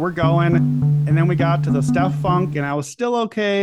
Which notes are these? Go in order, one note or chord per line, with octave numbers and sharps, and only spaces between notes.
D3 C#4
D3 B3
D3
D3
D3 C#4
D3 B3
B3
D3 C#4
D3 E3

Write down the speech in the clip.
We're going. And then we got to the Steph Funk, and I was still okay.